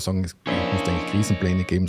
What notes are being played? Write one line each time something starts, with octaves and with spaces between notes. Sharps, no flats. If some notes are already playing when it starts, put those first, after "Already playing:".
A#1 C#4 D4 E4 F4 C#5 D#5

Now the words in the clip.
sagen, es müsste eigentlich Krisenpläne geben,